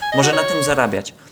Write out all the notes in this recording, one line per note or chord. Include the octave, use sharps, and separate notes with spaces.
G#5
D#5
F#4
C#5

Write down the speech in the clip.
Może na tym zarabiać.